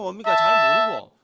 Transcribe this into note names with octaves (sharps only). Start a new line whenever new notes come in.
E5 A5